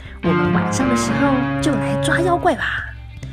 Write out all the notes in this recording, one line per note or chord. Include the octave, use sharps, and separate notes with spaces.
F3
G#2
A#2
C#3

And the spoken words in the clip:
我们晚上的时候就来抓妖怪吧。